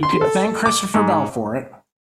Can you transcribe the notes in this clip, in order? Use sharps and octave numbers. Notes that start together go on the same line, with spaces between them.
C6
A4
D6
G#2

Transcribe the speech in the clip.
You can yes. thank Christopher Bell for it,